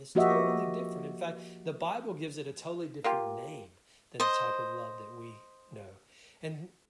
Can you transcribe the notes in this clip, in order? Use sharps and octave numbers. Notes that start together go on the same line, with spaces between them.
F3 A#3 F#4 G4 D#5 E5
A#3 F4 G4
C5 D#5